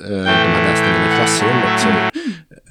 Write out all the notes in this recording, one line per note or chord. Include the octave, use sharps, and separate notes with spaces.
A2 E3 A3 G5
G5
F#5
A2 F#3 A3
E5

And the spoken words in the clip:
eh, de här läsningarna i klassrummet. Så mm